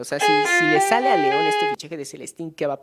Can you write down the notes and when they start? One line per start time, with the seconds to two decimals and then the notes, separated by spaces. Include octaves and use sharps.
0.19 G#4
0.48 F4
0.75 G4
1.03 G4
1.32 G#4